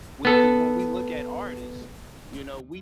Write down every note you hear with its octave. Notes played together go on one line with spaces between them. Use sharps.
B3 A4